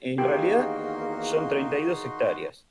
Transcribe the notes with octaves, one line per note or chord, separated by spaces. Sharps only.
E2 D#3 A#3 D#4 F#4 G4 C6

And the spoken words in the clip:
en realidad son 32 hectáreas.